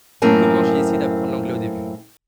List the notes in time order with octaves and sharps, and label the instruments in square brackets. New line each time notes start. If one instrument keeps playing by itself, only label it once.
[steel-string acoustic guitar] F#2 A2 A#3 C4 A#4 G#5